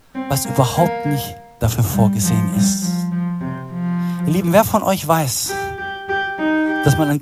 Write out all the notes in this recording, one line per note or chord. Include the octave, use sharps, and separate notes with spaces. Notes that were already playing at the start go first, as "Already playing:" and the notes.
C4
A#3
A#3
G3
F3
G3
F3
F3
C3
F3
G4
G4
G4
D#4
G4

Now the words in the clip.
was überhaupt nicht dafür vorgesehen ist. Ihr Lieben, wer von euch weiß, dass man einen